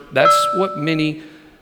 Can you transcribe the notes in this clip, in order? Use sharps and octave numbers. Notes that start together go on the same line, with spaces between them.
D5 E6